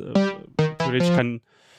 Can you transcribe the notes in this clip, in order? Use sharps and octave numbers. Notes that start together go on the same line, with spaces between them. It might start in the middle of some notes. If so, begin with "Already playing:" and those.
G3
D#3
E3
F3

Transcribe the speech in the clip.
äh, theoretisch kann